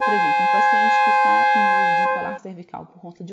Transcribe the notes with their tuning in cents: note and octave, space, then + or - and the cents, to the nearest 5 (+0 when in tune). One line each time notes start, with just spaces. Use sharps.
C5 +0 G#5 +5